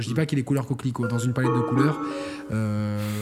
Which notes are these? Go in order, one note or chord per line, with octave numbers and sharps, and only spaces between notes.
B4
D#4 E4 A4 A#4 C#6
D4 G4 C5 C#6 D#6 E6
C#5